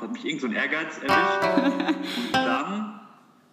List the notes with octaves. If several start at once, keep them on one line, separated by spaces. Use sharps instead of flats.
G3 F#4 G4
F#3 E4
C4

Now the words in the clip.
Hat mich irgend so ein Ehrgeiz erwischt. und dann